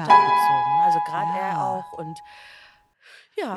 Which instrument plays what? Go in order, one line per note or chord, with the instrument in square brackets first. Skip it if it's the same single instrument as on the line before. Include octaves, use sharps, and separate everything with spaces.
[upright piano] G#5 B5